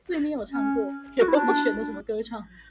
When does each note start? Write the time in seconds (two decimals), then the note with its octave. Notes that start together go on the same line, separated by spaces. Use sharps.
0.51 C#4
1.21 F#4
1.28 E4
1.36 D4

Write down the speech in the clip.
所以你有唱过？有。你选的什么歌唱？